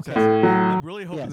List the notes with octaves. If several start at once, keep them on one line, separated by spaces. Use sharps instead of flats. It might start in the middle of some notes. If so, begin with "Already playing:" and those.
A2
F#3